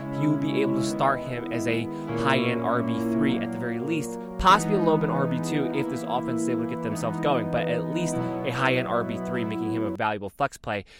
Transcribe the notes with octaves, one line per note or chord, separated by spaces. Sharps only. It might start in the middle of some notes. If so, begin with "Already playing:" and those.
Already playing: C#3 G#3 C#4 E4
D#3 G#3 B3 E4
A#2 A#3 C#4 E4
A#2 F#3 A#3
E3 G#3 B3 D#4
E3 A#3 E4
E3 G#3 B3 D#4
B2 F#3 B3 E4
F#3 B3 E4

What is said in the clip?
You will be able to start him as a high end RB3 at the very least, possibly a low end RB2 if this offense is able to get themselves going, but at least a high end RB3, making him a valuable flex play.